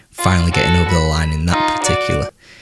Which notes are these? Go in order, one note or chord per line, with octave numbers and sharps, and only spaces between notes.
F4
F#4 A4
B5
D#4 F4
F#4 D5